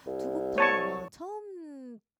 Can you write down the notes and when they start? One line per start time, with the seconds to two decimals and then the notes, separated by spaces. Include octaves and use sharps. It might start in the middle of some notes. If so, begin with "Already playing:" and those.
0.06 C2
0.58 C#5 A5 C#6